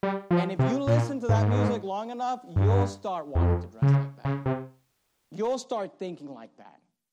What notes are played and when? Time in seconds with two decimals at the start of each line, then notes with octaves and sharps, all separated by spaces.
0.03 G3
0.31 F3
0.59 C3
0.87 A#2
1.29 G#2
2.56 G2
3.35 E2
3.40 F2
3.82 C#3
4.25 C#3
4.46 C3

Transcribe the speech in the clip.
And if you listen to that music long enough, you'll start wanting to dress like that. You'll start thinking like that.